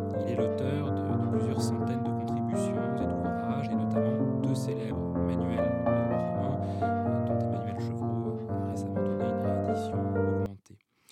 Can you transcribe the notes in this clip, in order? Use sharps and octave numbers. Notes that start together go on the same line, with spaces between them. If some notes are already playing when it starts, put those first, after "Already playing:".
Already playing: G2 A3
G2 C5
A3 D5
G2
G2
A#2
A3
A#2
A#3
A#2
A#2
G3 D#5
A#3
F2
A#3
A2
A2
A3 D5
C3
C3
A3
F2
F2
A#3
D5
A#2 C5
A#2 D5
F3 D#5
G2
G2
A#3 F5
A#2 D#5
A#2 D5
A#3
A#2
A#2
A3
G2
G2
G3 C5
A#3 C5
G2 D#5
A3 F5
G2
G2 A#4